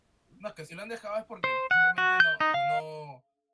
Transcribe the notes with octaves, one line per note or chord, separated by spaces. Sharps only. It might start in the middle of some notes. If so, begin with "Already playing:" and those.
C5
F#5
F#4
G6
D#4
F5